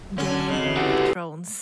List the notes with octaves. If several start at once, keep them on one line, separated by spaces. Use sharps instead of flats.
D3 C#4
C#3 C4 F#4 D#5
E4 F#4 G4 A4 B4 F#5